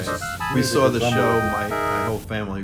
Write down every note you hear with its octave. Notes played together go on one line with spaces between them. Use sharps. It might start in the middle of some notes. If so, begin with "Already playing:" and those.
D4 A4 C5 D#5
F5 E6 F#6
G#5 A5 B5 D#6 E6
C5
D#5 G5
D#4 G#4 A#4 E5